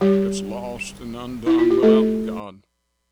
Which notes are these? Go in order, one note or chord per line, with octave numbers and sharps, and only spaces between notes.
G3 G4
E4
F4
G4
A3 A4